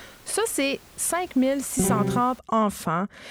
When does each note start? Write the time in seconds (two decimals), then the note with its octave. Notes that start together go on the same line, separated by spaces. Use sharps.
1.79 F#3
1.84 G3
1.89 C3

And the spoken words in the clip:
Ça, c'est 5630 enfants